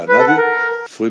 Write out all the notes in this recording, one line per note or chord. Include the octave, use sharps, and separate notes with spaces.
B4
A4
F#5
A#4